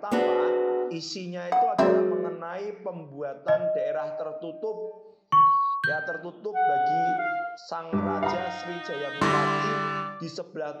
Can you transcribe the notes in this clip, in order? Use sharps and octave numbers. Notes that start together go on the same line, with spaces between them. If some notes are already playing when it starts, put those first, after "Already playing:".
B3 C4 D4 F#4 G#4
F#5
F#3 G#3 A#3 C4 D5 E5
D#5
C#6
G6
F#5
F5
G2 D6
D#4 F5 F#5 A#5
D3 G3 E4 D5 C6 A#6